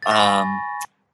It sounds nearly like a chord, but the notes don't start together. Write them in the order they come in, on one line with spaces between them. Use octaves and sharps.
A6 C#6 A#6 B5 G#5